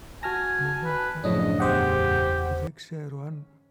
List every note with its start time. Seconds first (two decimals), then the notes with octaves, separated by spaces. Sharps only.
0.23 F#4 G#5 A5 F6 A#6
0.84 B4
1.24 F#2 A2 C#3 F3 C#4 D4 D#5
1.60 E2 G4 C5 F#5